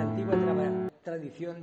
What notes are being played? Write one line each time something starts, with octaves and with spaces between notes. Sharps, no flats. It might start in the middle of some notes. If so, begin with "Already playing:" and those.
Already playing: A2
F#3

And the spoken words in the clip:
antigua tradición